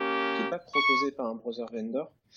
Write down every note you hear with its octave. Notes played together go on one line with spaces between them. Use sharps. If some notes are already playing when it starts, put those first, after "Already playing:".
Already playing: A#3 C#4 G4
C#6